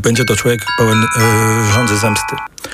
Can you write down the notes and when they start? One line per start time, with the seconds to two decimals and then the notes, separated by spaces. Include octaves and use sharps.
0.15 G6 C#7
0.67 B5 F6 G#6
0.92 E6 F#6 D7 D#7
1.20 G#5 B5 D6 B6
1.71 C#6 F#6 D7
2.03 A5